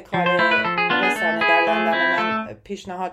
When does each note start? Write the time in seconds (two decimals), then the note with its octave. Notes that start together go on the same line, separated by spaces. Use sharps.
0.14 F3
0.26 C5
0.39 A3 E4 C5
0.51 B4
0.65 F3 A4
0.78 G#4
0.90 B3 D4 F4
1.03 G#4
1.16 A3 A4
1.41 E4 G#4
1.67 A3
1.93 C4 E4
2.18 A3 A4